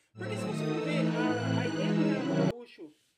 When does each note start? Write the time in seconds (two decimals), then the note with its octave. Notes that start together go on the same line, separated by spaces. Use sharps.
0.13 A2 F#3 C4 E6
0.41 D#3 A3 D#4 D#6
0.69 E3 A3 D#4 E6
0.97 E3 A3 D#4 F#6
1.25 A2 E3 C4 E4
1.54 E3 G#3 D#4 F#6
1.82 E3 G#3 D#4 E6
2.10 C3 D#3 F#3 C#4 E4 F#6